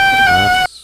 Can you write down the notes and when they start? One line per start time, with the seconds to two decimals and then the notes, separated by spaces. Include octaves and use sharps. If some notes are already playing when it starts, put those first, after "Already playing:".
Already playing: G5
0.27 F#5